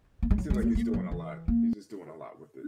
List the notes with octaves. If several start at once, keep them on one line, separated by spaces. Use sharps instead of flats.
A#3
G#3
F#3
G#3
A#3
A#3
F#3
E3
A#3